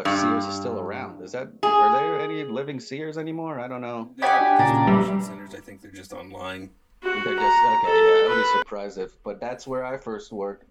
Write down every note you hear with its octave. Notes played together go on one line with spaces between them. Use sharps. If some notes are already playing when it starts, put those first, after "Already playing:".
G2
G#4
G4 C#5 D#5 F#5 G#5 B5
D4 F#4
A#2 C#3 D4 A#5
G3 B4 E5
F#4
A#5
A4
B4